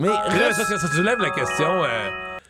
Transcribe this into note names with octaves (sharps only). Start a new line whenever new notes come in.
G#3 E6
G#6 D#7
E6
G#6 D#7
F#3 D#6
E3
A#6 D#7 F#7
F#3
D#6
A#6 D#7 F#7